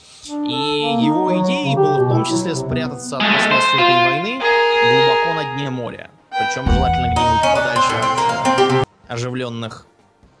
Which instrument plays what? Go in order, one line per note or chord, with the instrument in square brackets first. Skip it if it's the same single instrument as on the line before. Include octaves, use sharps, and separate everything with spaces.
[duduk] D4
A4
A#3
D#4
F#3
C#3
G4
B2
E4
F#3
C3
B3
[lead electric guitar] G#3 A3
C5
F4
[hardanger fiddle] G#4 A#4
[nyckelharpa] B4 G5
[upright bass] E2 [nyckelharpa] F#5
[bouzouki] D#4
C#4
D4
C4
A2
C4
A#3
F5
C4
G4
C3